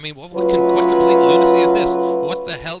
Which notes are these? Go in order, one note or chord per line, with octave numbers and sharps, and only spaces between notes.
C#3 F#3 A3 F4 B4